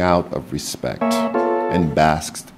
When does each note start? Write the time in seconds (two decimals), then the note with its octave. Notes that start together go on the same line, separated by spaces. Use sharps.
1.01 A#3 C#5 E5 G#5 C#6
1.34 B3 F4 A4 C#5